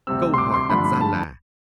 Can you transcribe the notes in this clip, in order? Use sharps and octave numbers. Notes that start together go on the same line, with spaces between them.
D2 C3 G3 C4 E6
C6
D6
C6
G2 D3 F3 A3 D4 B5
B5
A5